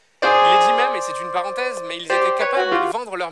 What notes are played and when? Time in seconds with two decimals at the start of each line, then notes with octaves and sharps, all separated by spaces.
0.22 G#4 C5 D5
2.10 G4 C5 D5
2.40 B4 C#5
2.57 F#4
2.71 F4 G4